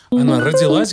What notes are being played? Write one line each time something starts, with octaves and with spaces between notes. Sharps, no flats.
B3
D#4
F#6
C5
D#4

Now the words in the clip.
она родилась